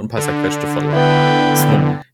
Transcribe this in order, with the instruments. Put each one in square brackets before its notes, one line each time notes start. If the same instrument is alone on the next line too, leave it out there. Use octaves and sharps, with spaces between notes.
[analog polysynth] D3
[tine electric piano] B3 E4 [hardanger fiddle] B4 G5